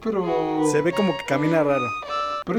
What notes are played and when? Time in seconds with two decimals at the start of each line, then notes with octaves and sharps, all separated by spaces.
0.23 F#4 G#4
0.58 B4
0.92 C#5 A#5
1.27 D4 B4
1.71 D#6
2.06 D5 E6